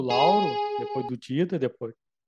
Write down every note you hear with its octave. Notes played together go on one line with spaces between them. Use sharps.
G#4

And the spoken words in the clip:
do Lauro, depois do Dida, depois.